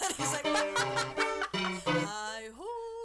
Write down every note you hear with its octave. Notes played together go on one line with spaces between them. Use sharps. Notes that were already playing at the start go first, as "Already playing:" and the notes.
B2
G3 D4 D5
B2
D4 G4 A4
F3
C#3 E3 B4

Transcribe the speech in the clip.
He's like, hi ho.